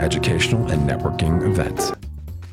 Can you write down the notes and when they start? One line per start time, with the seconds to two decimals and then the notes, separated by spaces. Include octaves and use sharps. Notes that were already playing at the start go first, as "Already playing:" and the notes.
Already playing: E2 B2 F4
1.33 F#2 D#3 F#4
1.78 G4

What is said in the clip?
educational and networking event.